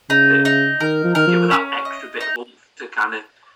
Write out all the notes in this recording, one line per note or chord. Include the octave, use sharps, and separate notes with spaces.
C#3 D#4
D#4
D#3 A#4
F3
D#3 A#4
F3
C#4
D#5
D#4